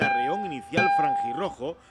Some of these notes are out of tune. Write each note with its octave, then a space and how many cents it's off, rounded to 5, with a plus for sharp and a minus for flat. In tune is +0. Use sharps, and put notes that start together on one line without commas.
G5 +30
G5 +35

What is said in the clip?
arreón inicial franjirrojo